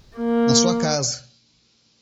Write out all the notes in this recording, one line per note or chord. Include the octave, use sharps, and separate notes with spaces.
A#3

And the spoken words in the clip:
na sua casa.